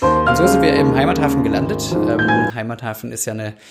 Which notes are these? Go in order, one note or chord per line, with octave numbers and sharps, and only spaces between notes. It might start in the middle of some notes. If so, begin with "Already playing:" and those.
D#2 C5 C6
F5 F6
C#3 G#3
D#2
C#3 G#3
G#1
G#2 F3
G6
G#5 G#6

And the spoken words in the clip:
Und so sind wir im Heimathafen gelandet. Ähm, Heimathafen ist ja eine